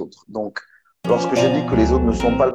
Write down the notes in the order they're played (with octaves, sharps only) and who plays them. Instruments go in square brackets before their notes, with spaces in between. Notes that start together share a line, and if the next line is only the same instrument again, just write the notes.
[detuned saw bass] F3 [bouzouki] C#4 D4
[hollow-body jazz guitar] B2 [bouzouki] D5 G#5 A#5
[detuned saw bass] D2 [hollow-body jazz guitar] F#3 A3 C4
[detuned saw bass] A1
[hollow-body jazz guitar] C4 [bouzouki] A#4